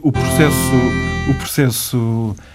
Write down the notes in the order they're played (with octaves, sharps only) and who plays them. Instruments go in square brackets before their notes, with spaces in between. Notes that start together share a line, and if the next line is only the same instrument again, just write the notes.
[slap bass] E1 F3 [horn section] C3 [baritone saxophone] G4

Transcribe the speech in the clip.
o processo, o processo